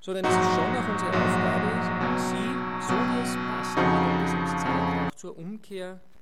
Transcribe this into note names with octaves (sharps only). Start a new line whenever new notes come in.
A#1 G#2 F#3 D#4 F#4
A#1 G#2 F#3
C#2 B2 F#3
C#2 B2 F#3
F2 C#3 F3 D#4 F#4
F2 C#3 F3